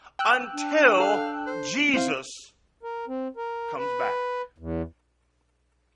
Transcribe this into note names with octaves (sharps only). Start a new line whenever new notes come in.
G5 E6 F#6
D4
A4 F5
C5
C4 E4 C5 F5
A#4
C4
A#4
B4
E2